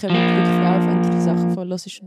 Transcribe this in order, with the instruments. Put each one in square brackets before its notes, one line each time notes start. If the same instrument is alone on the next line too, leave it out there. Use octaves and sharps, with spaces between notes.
[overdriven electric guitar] F3 A#3